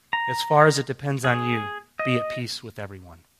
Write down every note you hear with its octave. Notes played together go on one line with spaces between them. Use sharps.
A#5
G#4
D#5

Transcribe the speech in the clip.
As far as it depends on you, be at peace with everyone.